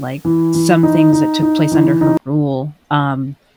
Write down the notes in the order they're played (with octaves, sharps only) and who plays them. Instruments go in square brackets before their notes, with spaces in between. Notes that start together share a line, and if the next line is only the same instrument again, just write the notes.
[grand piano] E3
E3
D#4
D#4
D#4
E3
D#4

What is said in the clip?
like some things that took place under her rule um,